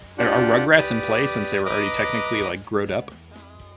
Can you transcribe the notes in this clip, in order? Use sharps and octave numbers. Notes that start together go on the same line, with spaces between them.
D4 F4 G4 F#5
G4 B4 D5 D#6
B4 D#5 A#5 D6 D#6